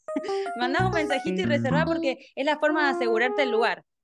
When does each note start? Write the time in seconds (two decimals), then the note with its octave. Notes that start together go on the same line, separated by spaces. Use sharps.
0.08 D#5
0.28 G4
0.46 F5
0.62 F4
0.80 B1
0.93 G#4
1.10 F#5
1.27 F#3
1.44 A#2
1.71 E2
1.87 E4
2.68 F4
3.22 G#4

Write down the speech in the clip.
mandás un mensajito y reservá porque es la forma de asegurarte el lugar.